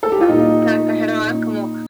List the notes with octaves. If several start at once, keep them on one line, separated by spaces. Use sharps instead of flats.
A4
G4
F4
A#2 D#4
A#2